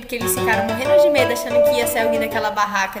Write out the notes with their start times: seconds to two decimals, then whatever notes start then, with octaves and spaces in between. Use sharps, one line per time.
0.21 F#3
0.37 F#3
0.53 G3
0.69 E4
0.85 D4
1.18 E4
1.50 D4
1.66 D4
1.82 E4
1.99 D4
2.15 C#4
2.31 D3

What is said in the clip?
porque eles ficaram morrendo de medo, achando que ia ser alguém naquela barraca